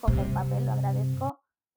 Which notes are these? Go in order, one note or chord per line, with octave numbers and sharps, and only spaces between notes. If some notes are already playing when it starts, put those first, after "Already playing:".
G2 C3